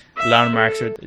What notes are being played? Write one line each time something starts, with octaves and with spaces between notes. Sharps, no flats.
E5
A4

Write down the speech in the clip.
landmarks or